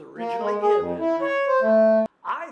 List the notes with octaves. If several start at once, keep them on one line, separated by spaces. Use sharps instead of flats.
A#3
G#3
G#4
F2
E4
C#5
C5
A3